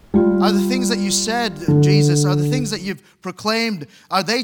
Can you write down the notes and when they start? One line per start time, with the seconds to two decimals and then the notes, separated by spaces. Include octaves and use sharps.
0.14 G3 F4
1.68 D3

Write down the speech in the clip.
Are the things that you said, Jesus, are the things that you've proclaimed, are they